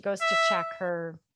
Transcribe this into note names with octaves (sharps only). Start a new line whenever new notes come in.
E5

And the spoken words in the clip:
goes to check her